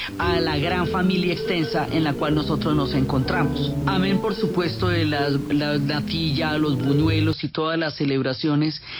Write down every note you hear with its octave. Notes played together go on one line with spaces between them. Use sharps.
G2
G1 F#4
G2
G1
E2 G#4
G#3
A4
G#3
E3 G#4
C3
C3
A4
A#3 A#4
A#3 A#4
A4
F3
A#1 G#4
F3
A#3 G#4
C#2 G4
G#3
B2
C#2 F#4
G#3
A#4
C#2
D2
B3 A#4
A4
D2 A#4
C#3 A4
D2
C#3
A3
A3
A3 A#4
A3 A4
F#3
A2
G#1
D3
D3
A4
D3 G#4
D3
D3
G#3
B2
G#3
E2
E2
B2
G2
E3
G2
G#4
G2 A4
G#1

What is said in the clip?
a la gran familia extensa en la cual nosotros nos encontramos. Amén por supuesto de la natilla, los buñuelos y todas las celebraciones